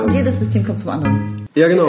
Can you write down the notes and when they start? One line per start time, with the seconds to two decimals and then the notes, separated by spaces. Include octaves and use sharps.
0.08 F#2
0.24 G2
0.41 A2
0.56 G#2
1.05 G#2